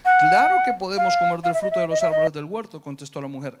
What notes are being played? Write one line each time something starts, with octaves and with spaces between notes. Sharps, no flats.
F#5
F5
F5
E5
D#5
E5
D#5
E5
D#5